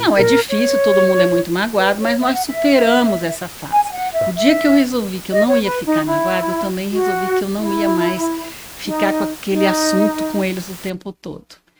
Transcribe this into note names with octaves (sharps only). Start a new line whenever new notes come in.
A#4
C#5
B4
C#5
E5
F#5
E5
G#5
G#5
F#5
E5
E5
D#5
C#5
B4
D#4
E4
F#4
E4
D#4
D#4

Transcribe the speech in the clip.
Não, é enfim? difícil, todo mundo é muito magoado, mas nós superamos essa fase. Tá. O dia que eu resolvi que eu não ia ficar magoado, eu também resolvi que eu não ia mais ficar com aquele assunto com eles o tempo todo.